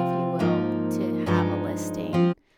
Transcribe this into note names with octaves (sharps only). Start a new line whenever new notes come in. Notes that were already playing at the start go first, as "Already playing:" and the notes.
Already playing: C3 F3 C4 F4
G#2 F3 A#3 D#4
G2 F3 G#3 D#4
F3 C4 F4